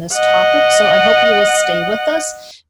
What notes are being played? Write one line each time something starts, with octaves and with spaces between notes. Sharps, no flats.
D#5 F#5